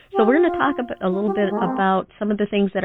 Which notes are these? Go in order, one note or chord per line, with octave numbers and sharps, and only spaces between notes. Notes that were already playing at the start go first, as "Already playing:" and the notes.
G4
F4
F4
G4
F4
G#3
A#3
C4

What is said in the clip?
so we're going to talk about, a little bit about some of the things that